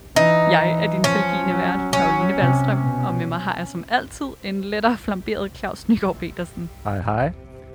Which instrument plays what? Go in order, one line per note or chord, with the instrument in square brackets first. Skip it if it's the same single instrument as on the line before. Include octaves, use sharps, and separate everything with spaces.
[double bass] E3 [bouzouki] D#4
[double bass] E3
[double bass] F3 [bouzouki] C#4
[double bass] F#3
[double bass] F#3 [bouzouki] C#4
[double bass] C3
B2